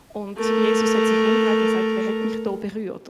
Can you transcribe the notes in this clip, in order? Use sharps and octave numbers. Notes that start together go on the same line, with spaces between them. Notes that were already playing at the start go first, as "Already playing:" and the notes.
A3 A#4